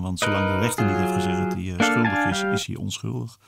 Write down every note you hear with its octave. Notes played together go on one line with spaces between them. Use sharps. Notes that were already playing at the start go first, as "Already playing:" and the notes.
D#4 A#4 B4 D#5
F#3 F4 G#4
A#3 D4 A4 F5
D4 F5 G#5 A5
G3 G4 F5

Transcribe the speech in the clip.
Want zolang de rechter niet heeft gezegd dat hij uh, schuldig is, is hij onschuldig.